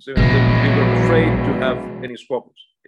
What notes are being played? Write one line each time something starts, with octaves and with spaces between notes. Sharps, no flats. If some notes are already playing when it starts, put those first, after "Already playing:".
A#1 B2 E3 F#3 G#3